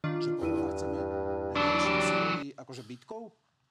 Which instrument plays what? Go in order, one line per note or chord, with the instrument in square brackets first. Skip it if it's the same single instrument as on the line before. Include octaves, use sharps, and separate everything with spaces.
[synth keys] D#3 D4 F4
[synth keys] E2 E4 D#7 [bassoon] G2
[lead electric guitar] E3 F#3 [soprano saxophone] D4
[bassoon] G3